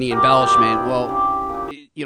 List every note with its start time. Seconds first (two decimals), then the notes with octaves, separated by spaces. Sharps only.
0.11 B2 G4 A#4 F#5
0.41 A#2 D5 G5 B5
0.54 B3 D4 E4
0.76 C3
1.09 C#3 G4
1.49 A#2 A#3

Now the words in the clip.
the embellishment. Well, you